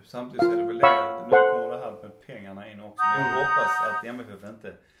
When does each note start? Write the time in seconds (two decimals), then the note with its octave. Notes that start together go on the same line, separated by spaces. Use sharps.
0.39 F4 F5
0.83 C#5 F5 F#5 B5 C#6 E6
1.32 A4 C5 F#5 C6
2.98 F#5 A#5 D#6 G6